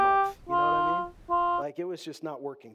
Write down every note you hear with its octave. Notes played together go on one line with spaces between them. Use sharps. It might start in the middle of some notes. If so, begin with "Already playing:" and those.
Already playing: G4
F4
F4